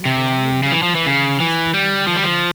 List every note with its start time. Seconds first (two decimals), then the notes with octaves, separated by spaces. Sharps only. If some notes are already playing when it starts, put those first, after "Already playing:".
0.05 C3
0.63 C#3
0.72 E3
0.83 F3
0.95 E3
1.06 C#3
1.40 E3
1.74 G3
2.07 F3
2.16 G3
2.24 F3